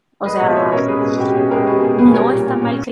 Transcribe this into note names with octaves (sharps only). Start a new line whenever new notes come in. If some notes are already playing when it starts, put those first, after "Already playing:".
G#3 B4 D#5
B2 C#5 E5
B2 C#5 E5
C#4 A#4 C#5
G#3 G#4 B4
B2 G#4
B2 G4
C#4 G#4
G#3 G4 A#4
B2 G#4 B4
B2 G#4
C#4 G#4 B4
G3 A#4 C#5
A#2
A#2
C#4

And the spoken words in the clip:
o sea, no está mal que